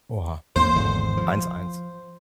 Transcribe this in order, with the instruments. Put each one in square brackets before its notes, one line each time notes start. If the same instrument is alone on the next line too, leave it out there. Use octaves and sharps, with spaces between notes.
[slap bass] E2 A#3 [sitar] C5
[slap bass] G#1 E2 D3
F3